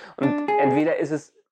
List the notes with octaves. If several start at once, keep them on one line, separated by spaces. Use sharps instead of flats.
D4
G#4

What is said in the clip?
Und entweder ist es